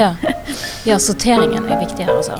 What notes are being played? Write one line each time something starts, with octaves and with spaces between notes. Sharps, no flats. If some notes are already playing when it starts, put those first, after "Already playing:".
D#5 F5
A6
C#4 G#4
A3 G#4 A#4 C#6 E6 F#6
C#4 D5 F5 G#5
A#4 C5 D5 B5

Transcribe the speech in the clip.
Ja, ja sorteringen er viktig her, altså.